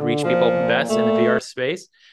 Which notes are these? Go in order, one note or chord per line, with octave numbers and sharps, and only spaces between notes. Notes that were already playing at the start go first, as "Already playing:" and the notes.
Already playing: D3
A#2 F3
A#2
A#2 A3